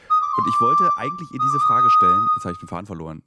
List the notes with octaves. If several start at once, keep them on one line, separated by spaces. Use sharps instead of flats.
D#6
D6
C6
D6
D#6
D6
D#6